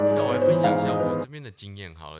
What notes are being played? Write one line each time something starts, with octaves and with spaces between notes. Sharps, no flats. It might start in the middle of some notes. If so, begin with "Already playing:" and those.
Already playing: G#2 D5
G#3
C#5
B3 B4
C5
E3
G#2 F5
G#3
D#5
B3